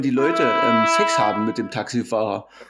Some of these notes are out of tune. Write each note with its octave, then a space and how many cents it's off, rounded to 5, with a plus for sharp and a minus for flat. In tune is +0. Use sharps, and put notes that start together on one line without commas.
E4 +0